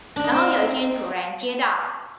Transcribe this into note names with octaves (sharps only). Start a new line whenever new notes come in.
D4
D#4
C4